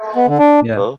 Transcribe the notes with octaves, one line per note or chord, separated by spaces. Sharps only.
B3
D3
D4